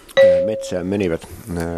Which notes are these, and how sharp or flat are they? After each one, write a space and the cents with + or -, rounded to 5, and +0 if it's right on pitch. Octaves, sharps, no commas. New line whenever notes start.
C#5 -40